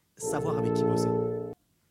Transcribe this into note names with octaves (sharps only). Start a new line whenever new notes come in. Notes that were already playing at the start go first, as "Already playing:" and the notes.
A#1 A4